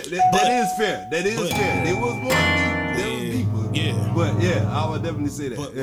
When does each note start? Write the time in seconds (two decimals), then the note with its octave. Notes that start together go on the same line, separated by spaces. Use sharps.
0.19 F#5
1.51 A2 C3 G#5 D7
2.30 F2 D#3 E3 D4 A#4 A6
3.30 B1 G#2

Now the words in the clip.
That, But- that is fair. That is but- fair. Yeah. It was more deep. that was deeper. yeah. But yeah, I would definitely say that. But yeah.